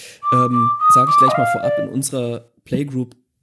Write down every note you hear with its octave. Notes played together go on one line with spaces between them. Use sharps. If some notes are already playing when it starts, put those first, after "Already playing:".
D6
D6
D#6
D6
D#5
F5
D5